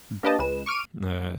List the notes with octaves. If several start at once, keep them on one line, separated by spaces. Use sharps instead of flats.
A#3 D4 G4 B4 D#5 A5
C#2 G#3 B4 E7
C#6 D6 F6 D7 D#7